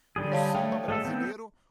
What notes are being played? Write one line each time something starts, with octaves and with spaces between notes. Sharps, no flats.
D3 G3 G#4
C#5 F5 A5
A3 G5
G#3 A3 A4
B3 C4